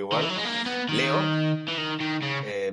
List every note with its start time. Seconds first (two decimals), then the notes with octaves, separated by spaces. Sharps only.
0.12 D#3
0.21 E3
0.29 F#3
0.36 G#3
0.45 A#3
0.66 B3
0.89 D#3
1.68 E3
1.77 D#3
2.00 D#3
2.22 C#3